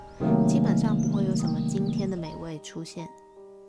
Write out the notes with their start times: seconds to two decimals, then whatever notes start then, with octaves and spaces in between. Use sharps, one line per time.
0.20 C3 D#3 F#3 A3 A#3